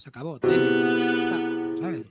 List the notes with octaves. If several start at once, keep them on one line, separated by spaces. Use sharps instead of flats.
C3 B3 E4 F#4 G#4